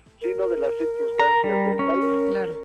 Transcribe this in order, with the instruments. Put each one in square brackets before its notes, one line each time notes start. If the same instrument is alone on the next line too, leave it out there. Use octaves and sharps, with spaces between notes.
[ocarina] A#4
[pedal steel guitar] A#5
G3
C#4
[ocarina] A#4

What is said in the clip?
sino de las circunstancias del país. Claro.